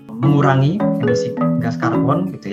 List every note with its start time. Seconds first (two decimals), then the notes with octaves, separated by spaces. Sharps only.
0.23 F#3 C#4 E4
0.43 F#4
0.80 E3 G#3 C#4 C#5
1.03 G#4
1.08 B4
1.37 E3 B3
1.83 E4
1.93 E3 C#4 F#4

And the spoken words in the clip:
mengurangi emisi gas karbon gitu